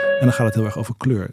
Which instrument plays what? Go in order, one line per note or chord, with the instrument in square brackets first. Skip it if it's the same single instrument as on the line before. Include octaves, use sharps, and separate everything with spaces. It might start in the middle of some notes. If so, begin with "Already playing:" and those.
Already playing: [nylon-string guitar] C#5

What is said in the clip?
En dan gaat het heel erg over kleur.